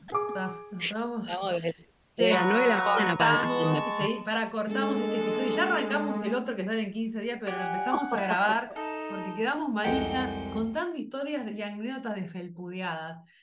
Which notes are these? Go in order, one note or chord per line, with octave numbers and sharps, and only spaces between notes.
G#4 D6
F#3 B4 A#5 C#6
G#3 A5 C#6
G#3 A#3 D4 A4
G4 D5 F#5 G#5
E4
D#4 A4
C2 F2 G#3 F#5 G5 A#5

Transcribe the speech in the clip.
Estamos las 9 de la mañana para, para cortamos este episodio. Ya arrancamos el otro que sale en 15 días, pero lo empezamos a grabar porque quedamos manija contando historias y anécdotas de felpudeadas.